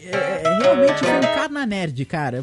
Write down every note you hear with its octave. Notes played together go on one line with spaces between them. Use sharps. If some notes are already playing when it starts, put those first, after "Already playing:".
D3 C4 C#4
E5
A2 F#3
D3 G#3 D4
F3 G3 B3 D#4
D#4 G#4 E5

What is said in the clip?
é, é, realmente foi um carna nerd, cara.